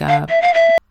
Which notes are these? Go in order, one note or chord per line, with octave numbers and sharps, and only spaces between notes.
F5
E5
F5
E5